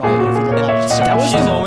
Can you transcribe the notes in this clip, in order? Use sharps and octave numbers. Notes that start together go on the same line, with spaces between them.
A#2 G#4
F#4
A#2
G#4
A#2
A#4 C#5
A#2 C#5 E5
A#2 D#5 F#5
F#5
A#2 E5 G#5
E2 D#5 F#5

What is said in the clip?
all over the lights. So That was She's the moment.